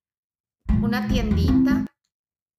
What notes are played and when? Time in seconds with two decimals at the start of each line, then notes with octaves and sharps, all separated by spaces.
0.69 A#2 G#3
1.10 D#1 A#1
1.31 E2
1.48 C4 E4
1.70 G#3